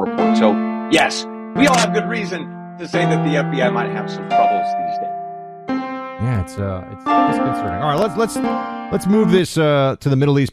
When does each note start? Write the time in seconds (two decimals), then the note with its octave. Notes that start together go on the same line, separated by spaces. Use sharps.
0.06 A#3
0.18 A3 F4 A4 D5
1.55 F3 F4 A4 D5 F5
2.93 E3 G4 A#4 F5 A#5
3.62 G3
4.30 D5 F5 A#5 D6
5.68 C4 C5 G5 C6
7.06 D4 A#4 F5 A5 D6
7.18 C4
7.29 A#3
7.39 C4
8.36 C4
8.44 A#3 D5 G5 C6
9.13 A3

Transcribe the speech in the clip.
report. So yes, we all have good reason to say that the FBI might have some troubles these days. Yeah, it's uh, it's disconcerting. All right, let's let's let's move this uh, to the Middle East.